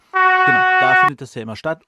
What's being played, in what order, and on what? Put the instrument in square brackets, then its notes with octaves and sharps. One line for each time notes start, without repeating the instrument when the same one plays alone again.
[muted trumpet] F#4